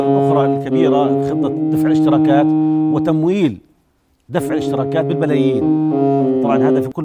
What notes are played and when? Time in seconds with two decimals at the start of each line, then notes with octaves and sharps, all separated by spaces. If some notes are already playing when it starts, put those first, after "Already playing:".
Already playing: C#3
0.71 C3
1.01 C#3
1.31 D#3
1.42 C#3
1.52 D#3
4.38 C#3
4.48 D#3
4.57 C#3
5.29 C3
5.61 D#3
5.91 C#3
6.21 C3
6.44 A#2
6.52 C3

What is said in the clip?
الأخرى الكبيرة خطة دفع الاشتراكات وتمويل دفع الاشتراكات بالملايين. طبعا هذا في كل